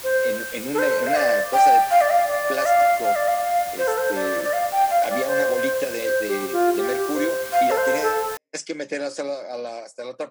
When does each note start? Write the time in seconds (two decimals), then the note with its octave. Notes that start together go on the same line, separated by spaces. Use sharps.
0.04 C5
0.74 A4
0.79 C5
1.07 F5
1.16 D5
1.53 G5
1.91 F5
2.01 D5
2.11 F5
2.28 D5
2.57 D5
2.66 F5
3.03 F5
3.16 D5
3.28 F5
3.78 C5
3.88 A4
3.98 C5
4.15 D5
4.44 D5
4.53 F5
4.72 G5
4.90 F5
5.09 D5
5.28 C5
6.03 C5
6.28 G4
6.52 F4
6.78 G4
7.15 C5
7.52 F5
7.71 A4
7.78 C5
8.03 A4